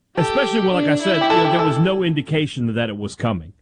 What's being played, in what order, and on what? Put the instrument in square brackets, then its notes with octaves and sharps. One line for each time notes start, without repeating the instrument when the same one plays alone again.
[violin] G4 [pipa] A4
[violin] D4
E4
[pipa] G4
A4
G4
A4